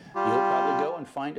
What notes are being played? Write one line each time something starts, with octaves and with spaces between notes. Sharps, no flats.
G3 F4 G4